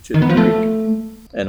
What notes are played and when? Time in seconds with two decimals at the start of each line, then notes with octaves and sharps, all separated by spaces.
0.14 D#3
0.22 B3
0.29 F3
0.37 A3